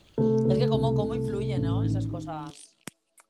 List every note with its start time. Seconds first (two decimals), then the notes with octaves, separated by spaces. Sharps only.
0.18 C3 A3
0.45 C#2 A3
0.74 C2
1.01 C2
1.28 C2
1.56 A1
1.83 D#3
2.11 D#3